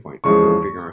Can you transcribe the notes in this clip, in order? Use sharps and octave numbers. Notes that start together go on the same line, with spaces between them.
E2 C#3 F3 G#3 C#6